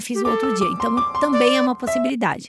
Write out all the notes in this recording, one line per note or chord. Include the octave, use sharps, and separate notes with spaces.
G4
A4 D6
E6
D6
C6
D6
C6
D5
E5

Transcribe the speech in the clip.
fiz o outro dia. Então, também é uma possibilidade.